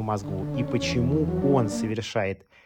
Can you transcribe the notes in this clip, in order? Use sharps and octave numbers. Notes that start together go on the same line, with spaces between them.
D3
D3
C#4
C#4
E2
E2
E2
F#3
D4
D4
A#3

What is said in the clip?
мозгу и почему он совершает